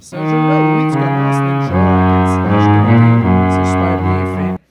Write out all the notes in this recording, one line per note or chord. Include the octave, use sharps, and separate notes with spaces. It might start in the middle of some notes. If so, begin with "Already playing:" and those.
D#3
C#3
F#2
G#2
A#2
F#2
F#2